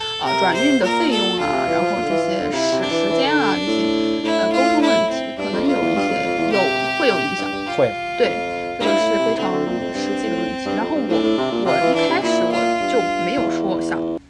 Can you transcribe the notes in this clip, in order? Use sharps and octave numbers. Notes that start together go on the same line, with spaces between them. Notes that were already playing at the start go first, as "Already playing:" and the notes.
Already playing: A4
C3 A#4
C5
A#2 A#4
A4
D3 F4
C3
E3
F3
A#2
D3
E3
E3
D3
C3 E4
C3
D4
E3
E3
D3
D3
A2
A2 E4
F4
E4
C4
G2 D4
F2
F2 F4
E2
G2
F2
F2
E2
C3 G4
C3
G2
G2
F4
F2
G2 E4
G2
A2
C3
D3 C4
D3
A#2
F2
G2
A2
G2
F2
G2
A2 D4
A2
C3
A#2
C3 F4
E3
E3 D4
C3
A#2 E4
F4
G2
E2